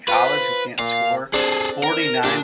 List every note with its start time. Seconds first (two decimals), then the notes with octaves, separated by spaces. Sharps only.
0.08 F4 B4 C5
0.79 A#2 F5
1.33 C4 D4 G#4 A4
1.83 A#4
2.24 A#2 D4 G4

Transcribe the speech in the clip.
College, who can't score, 49